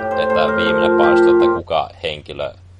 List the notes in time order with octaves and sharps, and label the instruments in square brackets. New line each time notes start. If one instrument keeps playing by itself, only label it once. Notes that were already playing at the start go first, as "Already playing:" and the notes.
Already playing: [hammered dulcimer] A2 G4
C5
A2 C5
A#4
F3 A#4
F3 G4
A#2 F4